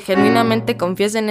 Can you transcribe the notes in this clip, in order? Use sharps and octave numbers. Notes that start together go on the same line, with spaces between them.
A#2 G#3 C#4 F#4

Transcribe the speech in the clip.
genuinamente confíes en